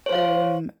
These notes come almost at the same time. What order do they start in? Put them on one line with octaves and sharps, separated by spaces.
C#5 C5 F5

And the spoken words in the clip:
um